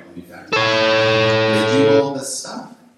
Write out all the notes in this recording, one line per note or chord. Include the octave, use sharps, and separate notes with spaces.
A4 C#5